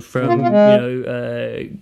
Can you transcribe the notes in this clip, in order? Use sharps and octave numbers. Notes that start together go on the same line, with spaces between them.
C#3
F4
C#3
F4
G#3